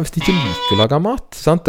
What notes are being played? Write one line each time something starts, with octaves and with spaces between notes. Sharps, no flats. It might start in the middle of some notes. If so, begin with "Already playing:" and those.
C#3
B4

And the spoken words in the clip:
Hvis de ikke liker å lage mat, sant?